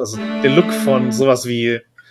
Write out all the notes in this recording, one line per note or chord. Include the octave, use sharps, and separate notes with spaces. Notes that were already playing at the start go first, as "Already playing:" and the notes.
A3 D4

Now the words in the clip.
Also der Look von sowas wie